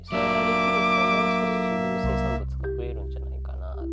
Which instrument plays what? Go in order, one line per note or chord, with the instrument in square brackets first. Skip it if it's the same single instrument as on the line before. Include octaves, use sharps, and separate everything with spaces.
[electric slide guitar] F#3 D4 [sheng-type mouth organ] A#3 E5 [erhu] D6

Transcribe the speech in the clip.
それができるともう少し自分の生産物が増えるんじゃないかなっ